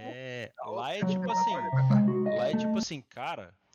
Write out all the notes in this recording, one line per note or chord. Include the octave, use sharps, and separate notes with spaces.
F#3
A#5
E5
C3
G#3
F#4
D#5
A3